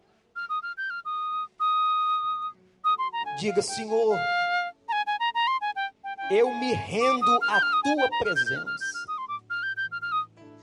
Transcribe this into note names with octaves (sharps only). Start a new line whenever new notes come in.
F6
D#6
F6
G6
F6
D#6
D#6
D#6
C6
A#5
G#5
F5
G5
G#5
F5
A#5
G#5
G#5
A#5
A#5
C6
G#5
G5
G5
G5
G#5
G#5
D6
D#6
F6
G6
F6
D#6
G#5
G5
A#5
F6
G6
G6
F6
F6
G6
F6
D#6
C6
D6
F6
G6
G6
F6
F6
D#6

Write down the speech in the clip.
Diga, Senhor, eu me rendo à tua presença.